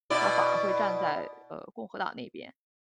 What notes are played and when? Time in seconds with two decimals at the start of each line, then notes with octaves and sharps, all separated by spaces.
0.10 B2 E4 D5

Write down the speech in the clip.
他反而会站在呃共和党那边。